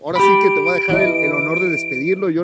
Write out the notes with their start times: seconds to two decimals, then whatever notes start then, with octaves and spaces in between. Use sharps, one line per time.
0.16 G4 B5 D7
0.89 E3 E4 D#5